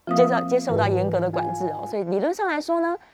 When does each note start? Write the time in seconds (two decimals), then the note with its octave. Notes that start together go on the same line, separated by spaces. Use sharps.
0.07 F3 A#3 C4 F4 F5 D#6
0.69 G#2 E3 B4
1.33 F4 G#5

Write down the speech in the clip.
接受接受到严格的管制哦，所以理论上来说呢